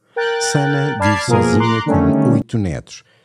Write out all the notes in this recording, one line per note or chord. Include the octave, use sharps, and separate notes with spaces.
A#4 G5 F#6 A6
D5 A5 B5 F6 G#6 C7
B2 F3 A#3 G#4 A#4
A#5 C6 D6 F#6
D3 D#3 G3 A3 C#4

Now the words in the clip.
Sana vive sozinha com oito netos.